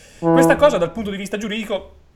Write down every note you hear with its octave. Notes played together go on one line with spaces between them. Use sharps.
E3